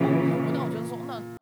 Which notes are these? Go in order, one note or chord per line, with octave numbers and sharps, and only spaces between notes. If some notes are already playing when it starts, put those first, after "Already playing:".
Already playing: A#2 C#3 E3